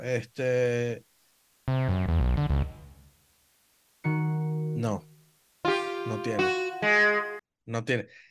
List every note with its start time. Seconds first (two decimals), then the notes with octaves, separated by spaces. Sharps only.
1.68 C3
1.89 F#2
2.08 E2
2.20 B1
2.37 D3
2.50 C#2
4.04 D#3 F#4 C#7
5.65 F4 G4
6.39 F#4
6.82 G#3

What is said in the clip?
Este, no, no tiene, no tiene.